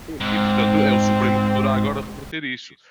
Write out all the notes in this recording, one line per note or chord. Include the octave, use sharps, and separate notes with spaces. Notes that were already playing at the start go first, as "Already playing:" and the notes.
G#2 C4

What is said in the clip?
E, portanto, é o Supremo que poderá agora reverter isso.